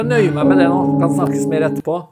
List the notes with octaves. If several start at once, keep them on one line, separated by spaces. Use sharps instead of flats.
D3
G#3 C#4
D3
G#3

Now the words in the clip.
jeg nøyer meg med det nå. Kan snakkes mer etterpå.